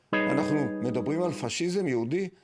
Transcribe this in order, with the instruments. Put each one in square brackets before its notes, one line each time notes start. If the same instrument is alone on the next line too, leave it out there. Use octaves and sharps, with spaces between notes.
[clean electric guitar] G3 D#4 G#4 B4 C#5 D#5